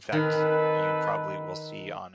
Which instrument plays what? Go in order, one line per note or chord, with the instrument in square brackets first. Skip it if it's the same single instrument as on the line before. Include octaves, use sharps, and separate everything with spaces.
[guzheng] D#3 [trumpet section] C4 A4 B4